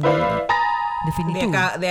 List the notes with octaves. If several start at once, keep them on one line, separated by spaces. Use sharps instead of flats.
E4 B4 C5 D5 F5 B5
G#5 A#5 B5 D#6 A6 A#6